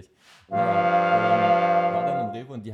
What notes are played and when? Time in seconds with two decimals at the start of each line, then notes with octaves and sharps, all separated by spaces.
0.51 G2 F3 F5